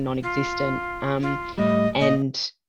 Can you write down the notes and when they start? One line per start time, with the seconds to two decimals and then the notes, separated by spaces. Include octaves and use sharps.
0.23 F4
1.23 F4
1.58 A2 G3 D#5
2.01 A#2 D#5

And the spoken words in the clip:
non-existent um, and